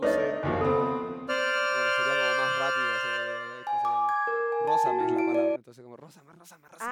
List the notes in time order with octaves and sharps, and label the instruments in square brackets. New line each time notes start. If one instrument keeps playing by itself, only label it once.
[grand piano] A3 D4 D#4 [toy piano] B4 C#5 D#5
[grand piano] F#1 D#2 F3 [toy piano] G#5
[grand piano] B3 C4 [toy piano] A4
[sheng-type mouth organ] C5 D5 F6
[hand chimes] G#5
D6
G#6
A#4
G#5
A5
F#4
E4
D7
D5